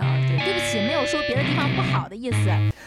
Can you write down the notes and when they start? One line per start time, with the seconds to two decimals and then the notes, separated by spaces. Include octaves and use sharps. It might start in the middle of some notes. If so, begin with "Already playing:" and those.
0.02 C3
0.38 D5 G#5
1.36 B1 C3
2.31 G#2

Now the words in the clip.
啊对对不起，没有说别的地方对对对不好的意思，